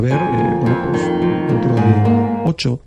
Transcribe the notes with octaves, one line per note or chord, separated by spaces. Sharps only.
F2 G#5
A#3
F2
D#3
F2
A#3
G#2
A#3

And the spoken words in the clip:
ver eh, bueno, pues dentro de 8,